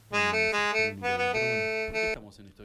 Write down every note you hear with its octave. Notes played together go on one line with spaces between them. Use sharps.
G#3
A3
G#3
A3
B3
B3
A3
A3